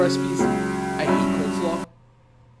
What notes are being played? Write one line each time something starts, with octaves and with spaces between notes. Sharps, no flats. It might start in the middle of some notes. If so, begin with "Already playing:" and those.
Already playing: C#3 F#3 C#4 F#4
C#2 C#3 F#3
G2 F#3 C#4 E4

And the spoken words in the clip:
recipes. I hate coleslaw.